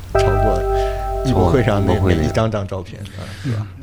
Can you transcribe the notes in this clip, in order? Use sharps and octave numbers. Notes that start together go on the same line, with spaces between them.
G1 G4 D#5 E5 G5 E6